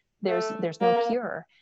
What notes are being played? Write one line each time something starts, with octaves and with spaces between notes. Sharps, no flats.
A3
A#3